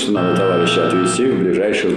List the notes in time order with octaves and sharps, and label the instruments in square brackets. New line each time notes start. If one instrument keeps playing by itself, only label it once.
[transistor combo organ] A#2 F3 E5 G5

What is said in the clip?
что надо товарища отвезти в ближайшую,